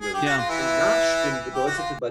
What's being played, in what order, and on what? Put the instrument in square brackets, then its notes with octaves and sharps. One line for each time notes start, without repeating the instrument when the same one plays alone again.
[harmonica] G#4
G4
F#4
F4
E3 E4
G4
F#4
F4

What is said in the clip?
Gerät. Ja. Und nachstimmen bedeutete bei